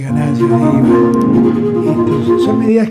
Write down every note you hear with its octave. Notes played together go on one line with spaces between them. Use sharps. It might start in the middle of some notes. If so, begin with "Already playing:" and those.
A#2
F4
A#3
D#4
C3
A#3
F4
C4
C4
G#3
D#3
C3
A#2 F4
G#4
G#4
G#4
F4
D#4
A#2 F4
A#2
G#4
A#2 F4
C4